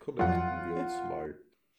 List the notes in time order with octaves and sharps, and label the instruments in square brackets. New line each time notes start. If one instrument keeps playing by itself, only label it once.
[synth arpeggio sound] F2 F#3 [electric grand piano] F4 F#5